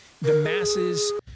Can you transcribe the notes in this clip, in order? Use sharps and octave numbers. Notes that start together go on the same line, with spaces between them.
A#4
A#4
G#4